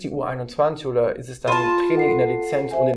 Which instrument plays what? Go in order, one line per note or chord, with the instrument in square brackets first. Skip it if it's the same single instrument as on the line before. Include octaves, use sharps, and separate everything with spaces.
[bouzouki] F4 A5 [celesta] B5
[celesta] A4 F#5 C7
C5 E5 G#5